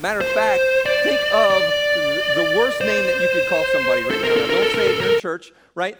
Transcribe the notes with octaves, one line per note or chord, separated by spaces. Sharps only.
C5
D5
D5
C5
A4
A#4
A4
A#4
A4
A#4
A4
A#4